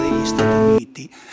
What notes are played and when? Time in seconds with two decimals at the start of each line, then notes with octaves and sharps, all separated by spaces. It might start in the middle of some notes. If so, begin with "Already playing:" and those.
Already playing: D3 E4 A4
0.11 A3
0.38 A2 A3